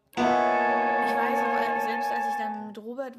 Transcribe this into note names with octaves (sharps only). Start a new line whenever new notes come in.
A#3 B3 F4 C#5 D#5 E5 G#5 A5